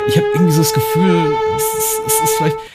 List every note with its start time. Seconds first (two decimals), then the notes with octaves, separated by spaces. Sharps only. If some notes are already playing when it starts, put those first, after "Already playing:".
Already playing: G#4
0.36 A4
2.06 A4